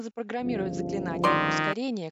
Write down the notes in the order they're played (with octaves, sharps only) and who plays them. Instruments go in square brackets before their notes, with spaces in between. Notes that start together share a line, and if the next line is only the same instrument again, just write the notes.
[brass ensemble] G1 C#2 F3
[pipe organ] D#3 [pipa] D5 C6